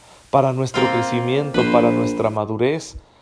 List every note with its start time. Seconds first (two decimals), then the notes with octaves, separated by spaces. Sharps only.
0.74 A#3 C4 F4
1.54 A#1 B4 C5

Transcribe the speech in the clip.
para nuestro crecimiento, para nuestra madurez